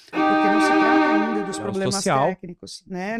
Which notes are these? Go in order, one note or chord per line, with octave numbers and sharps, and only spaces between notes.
D#4 G4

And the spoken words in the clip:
porque não se trata ainda dos Olhar problemas técnicos, né?